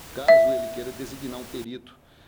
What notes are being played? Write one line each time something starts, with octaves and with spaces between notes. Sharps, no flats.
E5